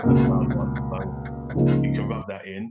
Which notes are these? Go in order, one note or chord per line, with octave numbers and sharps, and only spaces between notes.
C#2 B2 A#3
C#2 C#3 F3 A#3 D#4